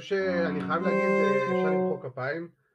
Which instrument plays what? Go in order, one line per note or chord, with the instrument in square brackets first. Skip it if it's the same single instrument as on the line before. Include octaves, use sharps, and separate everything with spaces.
[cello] F#2
[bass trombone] G3 [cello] C5
[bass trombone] F#3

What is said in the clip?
שאני חייב להגיד, אה, אפשר למחוא כפיים,